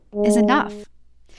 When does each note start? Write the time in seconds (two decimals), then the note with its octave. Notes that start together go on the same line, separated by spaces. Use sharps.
0.15 G#3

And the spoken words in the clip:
is enough.